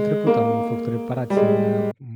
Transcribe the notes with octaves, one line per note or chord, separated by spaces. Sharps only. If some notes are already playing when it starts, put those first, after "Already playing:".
Already playing: G#3
A#3
G3
G#3